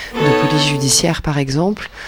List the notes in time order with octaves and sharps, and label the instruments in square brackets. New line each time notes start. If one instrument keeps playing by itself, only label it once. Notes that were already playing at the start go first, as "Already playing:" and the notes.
[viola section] B3 D#4 A4 C#5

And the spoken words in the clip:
de police judiciaire, par exemple,